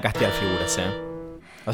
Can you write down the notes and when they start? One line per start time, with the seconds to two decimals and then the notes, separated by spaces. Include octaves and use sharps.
0.15 E3 A#4 D5